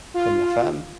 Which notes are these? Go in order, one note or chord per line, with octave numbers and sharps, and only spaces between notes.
F4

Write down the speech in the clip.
comme la femme